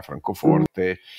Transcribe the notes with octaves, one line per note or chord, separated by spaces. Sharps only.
D#3 F#3